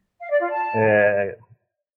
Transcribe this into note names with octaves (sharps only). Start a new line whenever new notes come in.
F5
D5
F4
A5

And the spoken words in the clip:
É,